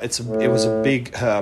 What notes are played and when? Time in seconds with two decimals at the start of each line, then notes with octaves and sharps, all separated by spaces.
0.24 A2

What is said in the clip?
it's a, it was a big uh,